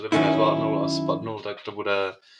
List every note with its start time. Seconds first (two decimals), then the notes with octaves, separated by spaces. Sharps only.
0.12 F#2 D#3 C#4 D#4 E4